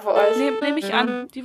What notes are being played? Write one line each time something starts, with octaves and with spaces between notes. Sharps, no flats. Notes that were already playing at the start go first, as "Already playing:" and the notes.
A4
D4
G3
A3
B3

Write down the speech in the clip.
für euch. Nehme nehm ich an. Die